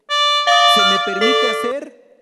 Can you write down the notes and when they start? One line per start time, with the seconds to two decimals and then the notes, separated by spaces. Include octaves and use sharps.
0.10 D5
0.47 D5 F5 D#6
0.79 F6
1.21 A4 D5 D6